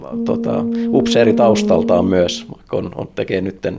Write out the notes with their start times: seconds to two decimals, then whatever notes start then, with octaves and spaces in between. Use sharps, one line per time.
0.13 A#3
1.42 G#3
1.74 A#3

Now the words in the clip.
tota, upseeri taustaltaan myös, vaikka on, on tekee nyt